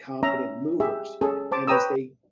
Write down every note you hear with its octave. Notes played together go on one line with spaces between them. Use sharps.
C#4 E5 A#5
G4 G#4 E5
C#4 G#4 A4
C5 A5 D6
B4 C#5 G5 A#5 D#6 E6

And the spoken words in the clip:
competent movers. And as they